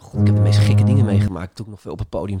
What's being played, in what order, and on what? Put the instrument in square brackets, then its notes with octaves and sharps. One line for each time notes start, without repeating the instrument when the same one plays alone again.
[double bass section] G#2